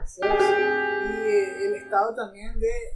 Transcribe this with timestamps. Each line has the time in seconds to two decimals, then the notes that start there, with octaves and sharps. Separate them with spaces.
0.22 G4
0.30 G#4
0.39 G4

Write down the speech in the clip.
acceso, y eh, el estado también de